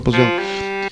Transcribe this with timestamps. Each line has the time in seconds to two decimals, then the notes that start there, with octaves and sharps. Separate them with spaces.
0.13 F3
0.39 G3